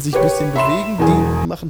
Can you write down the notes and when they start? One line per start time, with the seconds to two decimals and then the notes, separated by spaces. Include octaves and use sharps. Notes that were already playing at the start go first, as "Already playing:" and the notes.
0.13 G4 B4 C#5
0.56 E5 B5 C6 E7
0.98 E1 E2 G#4 G#5